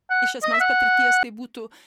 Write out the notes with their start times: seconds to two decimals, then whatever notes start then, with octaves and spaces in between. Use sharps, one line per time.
0.10 F#5
0.43 D#5
0.53 E5
0.61 F#5